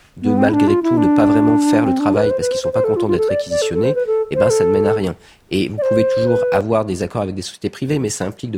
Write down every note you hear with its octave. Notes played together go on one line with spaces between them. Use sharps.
B3
C4
E4
D4
F4
E4
D4
C4
D4
B4
C5
B4
C5
C5
C5
A4
F4
F4
A4
D5
D5
A4
A4
C5
B4
A4
C5
A4
D5
C5
B4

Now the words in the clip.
de malgré tout ne pas vraiment faire le travail parce qu'ils ne sont pas contents d'être réquisitionnés, eh ben, ça ne mène à rien. Et vous pouvez toujours avoir des accords avec des sociétés privées, mais ça implique de